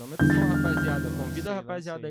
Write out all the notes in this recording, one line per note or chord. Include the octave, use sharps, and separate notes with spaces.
E2 D3 G3 D4 G6
A6
A6
F6
F6
G6
G6